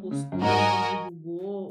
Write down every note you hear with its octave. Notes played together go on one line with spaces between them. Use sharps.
C#3
F#2
G#2 F#4 A#4 D#5 G#5